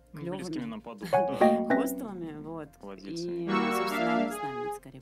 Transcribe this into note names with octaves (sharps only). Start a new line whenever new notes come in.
C#5 F#5 G#5
A3 A#3 F#4 D#5 G5 A#6
C4 C#4 B4 E5 A#6
G3 A#3 F#4 C#6 E6
A#3 D4 E5 F5
G#4